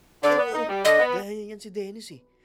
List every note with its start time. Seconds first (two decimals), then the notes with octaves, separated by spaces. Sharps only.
0.23 D3 D5
0.38 B3
0.53 D#4
0.69 G3
0.85 D3 D#5
0.99 B3